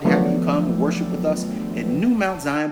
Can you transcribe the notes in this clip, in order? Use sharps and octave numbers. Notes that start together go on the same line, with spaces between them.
D#3 F3 F#3 A3 B3 D4